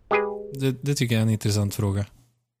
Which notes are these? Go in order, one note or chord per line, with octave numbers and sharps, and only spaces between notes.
G#3 G4 G#4 B4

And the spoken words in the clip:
Det, det tycker jag är en intressant fråga.